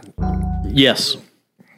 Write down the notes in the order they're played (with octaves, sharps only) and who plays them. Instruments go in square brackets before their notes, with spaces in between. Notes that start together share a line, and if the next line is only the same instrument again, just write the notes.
[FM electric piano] A1 E2 D#3 F#3 F#5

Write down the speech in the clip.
Yes.